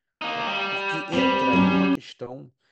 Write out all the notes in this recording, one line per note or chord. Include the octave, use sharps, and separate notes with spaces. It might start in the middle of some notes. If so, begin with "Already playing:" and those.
A#3 D#4
G3
G3 C4 B4
F#3 C#4